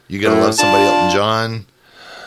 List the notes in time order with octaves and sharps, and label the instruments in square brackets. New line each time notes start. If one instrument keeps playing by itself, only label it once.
[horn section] A2
D4 F4 A5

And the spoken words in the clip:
You Gotta Love Somebody, Elton John.